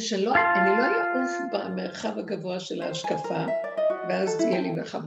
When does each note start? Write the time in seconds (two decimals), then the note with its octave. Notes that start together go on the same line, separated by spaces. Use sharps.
0.35 F4 A5 C6
2.82 C5
3.04 G#5
3.24 A#4
3.48 E5
3.64 D5
3.77 D#5
3.90 F#4
4.27 A4
4.39 E4
4.53 G5